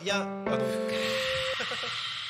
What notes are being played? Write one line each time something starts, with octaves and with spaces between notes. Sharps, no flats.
G3
A3 C5